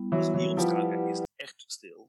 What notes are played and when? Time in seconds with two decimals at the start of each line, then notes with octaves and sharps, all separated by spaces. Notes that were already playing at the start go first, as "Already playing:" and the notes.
Already playing: G3 B3 E4
0.12 E3 F#3
0.34 E3 F#3
0.57 F3 G3 E4 G4 B4 D5 F#5